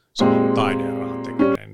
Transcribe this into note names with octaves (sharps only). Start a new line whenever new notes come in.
A#2 G#3 C4 G4
G3 C#4